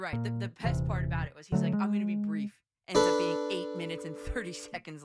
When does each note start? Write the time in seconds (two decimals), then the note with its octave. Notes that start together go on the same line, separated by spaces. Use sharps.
0.13 A#2
0.64 D#1 C3 E3
1.52 D3 F#3 A3
1.73 G#3
2.95 D4 A4 B4